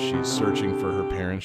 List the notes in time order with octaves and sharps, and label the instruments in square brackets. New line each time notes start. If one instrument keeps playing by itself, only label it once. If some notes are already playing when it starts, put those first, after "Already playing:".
Already playing: [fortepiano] C3 [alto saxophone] G4
[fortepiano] B2
C3
[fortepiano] D3 [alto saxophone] G4